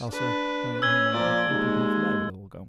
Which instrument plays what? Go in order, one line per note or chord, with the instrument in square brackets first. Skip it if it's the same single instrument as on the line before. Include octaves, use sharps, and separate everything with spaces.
[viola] D4 B4
[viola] C#4 [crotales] E6 G#6 G7
[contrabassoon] A#2 [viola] F3 D5
[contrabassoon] D#2 [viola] G#3